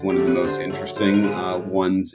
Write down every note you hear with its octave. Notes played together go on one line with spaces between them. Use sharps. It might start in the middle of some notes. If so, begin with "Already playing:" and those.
Already playing: D3
G4
F#3 A3
B4
D3 C5
F#3 A3
A2 C5
B4
A#4
F3 G#3 B4
A2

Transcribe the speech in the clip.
one of the most interesting uh, ones